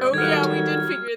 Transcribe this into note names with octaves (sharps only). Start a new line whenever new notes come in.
D#3 F#3 G3 A4 F#5 F6 G#6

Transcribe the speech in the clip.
Oh yeah, we did figure